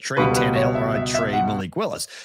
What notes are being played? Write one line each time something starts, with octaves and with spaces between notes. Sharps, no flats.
C#2 B2 G3 B4
B4
C#5
E5
E5
E5
F#5